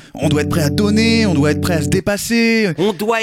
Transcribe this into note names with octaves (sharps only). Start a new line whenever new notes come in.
F#2 D3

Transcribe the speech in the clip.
On doit être prêt à donner, on doit être prêt à se dépasser. On doit